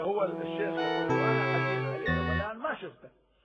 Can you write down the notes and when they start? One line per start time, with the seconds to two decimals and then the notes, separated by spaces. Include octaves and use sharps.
0.20 E3 F#3
0.77 A4 A#4 F#5
1.09 C3 E4 G4 A4 C#5
2.06 E2 B3 F#4 A6 A#6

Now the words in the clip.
هو الشيخ يقول لي وأنا حزين عليه أيضا الآن ما شفته.